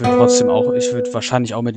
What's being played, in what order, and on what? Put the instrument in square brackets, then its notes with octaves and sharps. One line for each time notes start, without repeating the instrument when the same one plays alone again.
[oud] B3 [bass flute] B4